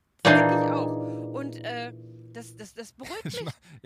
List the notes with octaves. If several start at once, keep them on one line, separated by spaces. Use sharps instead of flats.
A#2 E3 D4 D#4 G#4 C6